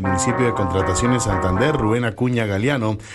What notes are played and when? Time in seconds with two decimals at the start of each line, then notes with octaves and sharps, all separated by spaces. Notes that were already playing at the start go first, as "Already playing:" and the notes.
0.04 C3 C4
0.29 D#3 F#3
0.55 C3
0.79 D#3 F#3
1.05 C3 B3
1.30 D#3 F#3
1.56 C3 A3
1.81 D#3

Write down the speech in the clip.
municipio de Contratación en Santander, Rubén Acuña Galeano,